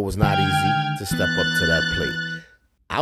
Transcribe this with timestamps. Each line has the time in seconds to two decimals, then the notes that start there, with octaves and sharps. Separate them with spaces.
0.22 D3 D#3 G#3 G5 F6 G#6
1.11 E3 B3 F#6 A6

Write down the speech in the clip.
it was not easy to step up to that plate. I